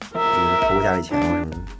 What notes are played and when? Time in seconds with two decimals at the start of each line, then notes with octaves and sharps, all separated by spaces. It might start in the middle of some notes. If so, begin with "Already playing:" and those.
0.14 A#4 E5
1.12 D4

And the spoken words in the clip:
那就是偷过家里钱或什么的。